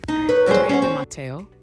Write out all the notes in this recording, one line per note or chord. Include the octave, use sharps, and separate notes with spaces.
D#4
B4 C#5
D#2 F#3 G3 G#4 C5
C#4 F#5
C4